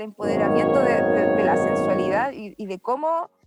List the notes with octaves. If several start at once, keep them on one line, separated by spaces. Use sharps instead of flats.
G#1 F#2 B2 D#3 A#3 C#5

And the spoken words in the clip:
empoderamiento de, de, la sensualidad y, y, de cómo,